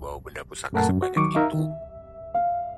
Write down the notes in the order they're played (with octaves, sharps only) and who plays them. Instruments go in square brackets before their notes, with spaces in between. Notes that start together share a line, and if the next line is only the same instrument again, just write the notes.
[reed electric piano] F#2 A#2 A3 A#4 F#5 A5
F#2
F#4
D#3 F#3 C#6 D6
D#4 A#4 E5 F5 A#5
D#3